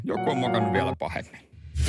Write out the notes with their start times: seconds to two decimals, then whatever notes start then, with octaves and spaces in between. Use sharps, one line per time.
0.17 A#2 F#3 F#5
0.26 F5
0.36 F#5
0.46 A#2 F#3 F5
0.60 G#5
0.75 C3 F#3 G#5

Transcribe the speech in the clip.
Joku on mokannut vielä pahemmin.